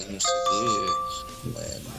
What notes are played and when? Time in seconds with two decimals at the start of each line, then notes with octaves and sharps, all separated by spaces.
0.24 C5 F5 D#6
0.46 D6
0.67 D6
0.88 D6